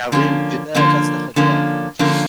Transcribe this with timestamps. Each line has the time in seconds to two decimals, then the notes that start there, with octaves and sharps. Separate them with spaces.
0.12 D3 F3 A#3 C#4
0.75 D3 F3 A#3 C#4
1.36 D3 F3 A#3 C#4
1.99 D3 F3 A#3 C#4